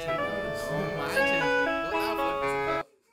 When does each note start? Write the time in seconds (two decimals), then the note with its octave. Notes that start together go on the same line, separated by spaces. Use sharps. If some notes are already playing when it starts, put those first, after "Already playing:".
Already playing: E3
0.08 E5
0.17 G#2 D5
0.42 A3
0.67 G#2
0.92 E3
1.17 C#4 C#5
1.41 C#4 B4
1.66 E4
1.91 E4 G#4
2.16 C#4 G#4
2.41 C#3
2.66 E4